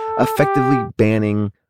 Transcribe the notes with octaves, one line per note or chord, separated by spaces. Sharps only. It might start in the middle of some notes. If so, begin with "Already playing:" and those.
Already playing: A4
G4